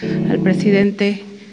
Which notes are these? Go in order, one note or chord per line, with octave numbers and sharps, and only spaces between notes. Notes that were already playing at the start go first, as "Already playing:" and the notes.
A2 D#3 F#3 A3
A2
C#3
B2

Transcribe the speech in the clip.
al presidente